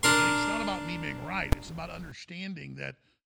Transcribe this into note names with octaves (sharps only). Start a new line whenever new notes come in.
D4 A#4 C6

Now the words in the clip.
And it's not about me being right, it's about understanding that